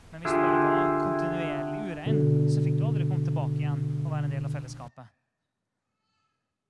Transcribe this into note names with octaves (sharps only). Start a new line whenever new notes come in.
D3 E4 F4 G4 G#4
B2 D3